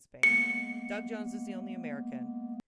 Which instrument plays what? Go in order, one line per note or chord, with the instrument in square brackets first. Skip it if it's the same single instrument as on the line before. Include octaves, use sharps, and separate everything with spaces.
[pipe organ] G#3 A#3 B3 [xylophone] C#7